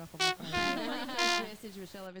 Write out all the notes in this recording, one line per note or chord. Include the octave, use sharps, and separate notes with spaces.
F#4
F4
F4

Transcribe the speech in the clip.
up on my phone. the very first message Michelle ever